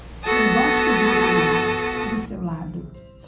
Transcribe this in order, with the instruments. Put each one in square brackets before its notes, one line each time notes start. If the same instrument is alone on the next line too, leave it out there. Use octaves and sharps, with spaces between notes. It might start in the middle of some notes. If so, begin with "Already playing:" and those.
[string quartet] B3 F#4 A4 A5 D#6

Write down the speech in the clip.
eu gosto de brilhar do seu lado